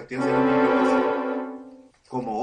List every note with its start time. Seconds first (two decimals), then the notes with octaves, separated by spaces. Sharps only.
0.19 C4 C#4 F#4 A4 B4 D5